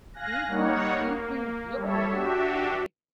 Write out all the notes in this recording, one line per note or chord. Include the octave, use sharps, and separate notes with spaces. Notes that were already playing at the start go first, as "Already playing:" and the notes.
F5 G#5 F#6 A#6
G3 A#3 D#4 C#5 F#5
A#3
G3 A4 C#5 E5
D4 F#4 G4 E5